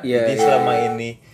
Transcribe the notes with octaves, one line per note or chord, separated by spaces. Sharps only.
A4 F#5 G5